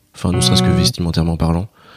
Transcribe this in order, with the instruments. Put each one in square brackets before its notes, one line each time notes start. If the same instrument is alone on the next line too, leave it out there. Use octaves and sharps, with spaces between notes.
[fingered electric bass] B2 [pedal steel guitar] F#3